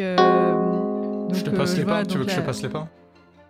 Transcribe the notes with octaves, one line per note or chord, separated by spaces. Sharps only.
G#3 C4 F#4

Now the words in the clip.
euh, donc Je te euh, passe les vois, pains, tu veux que je te passe les pains